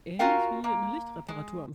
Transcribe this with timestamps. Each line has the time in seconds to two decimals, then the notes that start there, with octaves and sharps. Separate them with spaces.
0.19 C#4 F4 F#4 A#4 F5 G5
0.64 A#3
1.28 G#3